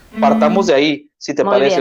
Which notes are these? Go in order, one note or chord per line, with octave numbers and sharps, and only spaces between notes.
A3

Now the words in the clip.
Partamos de ahí, si te parece.